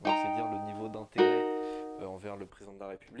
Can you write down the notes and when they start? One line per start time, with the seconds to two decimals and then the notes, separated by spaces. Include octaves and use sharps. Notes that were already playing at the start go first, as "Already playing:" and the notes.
0.05 D#4 G5 A#5
1.18 D#4 F#4 A#4